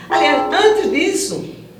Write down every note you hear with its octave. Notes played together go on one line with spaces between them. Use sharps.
F4 G#4 G5 A#5 C6 E6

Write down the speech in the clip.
Aliás, antes disso,